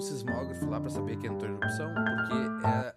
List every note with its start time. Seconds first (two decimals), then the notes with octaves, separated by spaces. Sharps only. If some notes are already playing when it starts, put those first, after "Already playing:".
Already playing: G3
0.28 F2 A6
0.62 D3
0.95 G2
1.29 G3
1.62 A2 G6
1.96 A3 F6
2.06 G6
2.18 F6
2.31 A3 D6
2.64 A2 A5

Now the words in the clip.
sismógrafo lá para saber que entrou erupção, porque é,